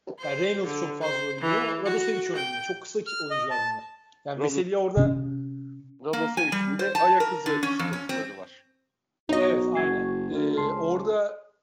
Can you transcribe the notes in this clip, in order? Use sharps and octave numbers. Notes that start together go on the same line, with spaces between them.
C5
D3
C5
E3
F#4
G5
F6
D#5
A5
C3 C#4
A#3
G#5
G3
C5
A5
A#4
D3
C#4
F2
C#4
C4
B1 D#4 F#4 C#5 D#5 A#5
F#1 F#5 G#6 C7
D2 A#4
C#2 C#4 A5 C6 C7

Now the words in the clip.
Yani Reynolds çok fazla oynuyor. Radosevic oynuyor. Çok kısa oyuncular bunlar. Yani Rad- Veseli orada Radosevic'in de ayak hızı sıkıntıları var. Evet aynen. Ee, orada